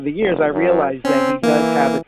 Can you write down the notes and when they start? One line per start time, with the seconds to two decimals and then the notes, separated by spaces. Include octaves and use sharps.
0.20 F1
0.51 F#2
1.05 C4 C#4
1.43 E3 A#3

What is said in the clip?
the years, I realized that he does have a